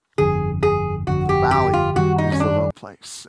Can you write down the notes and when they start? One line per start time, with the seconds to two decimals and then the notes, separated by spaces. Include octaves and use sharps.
0.18 G1 F2 D3 G#4
0.63 G#4
1.07 G1 F2 D3 F#4
1.29 G4
1.51 G4
1.73 F4
1.96 F#2 D#3 G3 F#4
2.18 D#4
2.32 C#4
2.40 D4